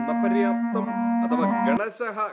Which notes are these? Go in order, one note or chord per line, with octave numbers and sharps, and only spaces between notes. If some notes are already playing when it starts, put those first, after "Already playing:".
Already playing: A#3
A#3
G3
A#3
B3
G3
A#3